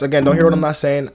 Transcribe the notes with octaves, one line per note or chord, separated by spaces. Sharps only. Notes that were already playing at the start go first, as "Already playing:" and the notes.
F3 C#4 D4